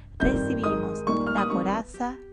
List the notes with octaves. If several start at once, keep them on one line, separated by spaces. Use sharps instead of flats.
F2 D#3 G3 C4 G6
D#3 G#3 D#4 D#6
A#2 G3 A#3 D#4 C#6
F6
D#6
D#3 G3 C4 C#6